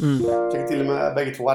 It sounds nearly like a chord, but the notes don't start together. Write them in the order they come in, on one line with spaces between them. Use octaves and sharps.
F4 A#4 D5 F5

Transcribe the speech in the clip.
Mm. Kanske till och med bägge två.